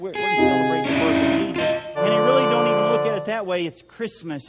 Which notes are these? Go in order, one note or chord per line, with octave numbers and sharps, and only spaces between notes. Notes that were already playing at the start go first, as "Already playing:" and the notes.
G#4
C3 D#4 F4
C#4 D4 E4
F4 D#5
D3 F3 D5